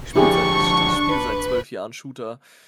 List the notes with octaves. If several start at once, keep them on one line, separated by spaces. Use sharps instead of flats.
D3 F3 D4 E4 G4 G#4 C#6
B4